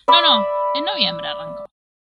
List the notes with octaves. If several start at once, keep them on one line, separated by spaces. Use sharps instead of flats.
D5 E5 B5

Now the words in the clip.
No, no, en noviembre arrancó.